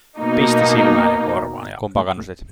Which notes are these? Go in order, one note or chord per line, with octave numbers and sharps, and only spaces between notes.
B2 A#3 D#4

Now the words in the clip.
pisti silmään ja korvaan. Ja Kumpaa kannustit?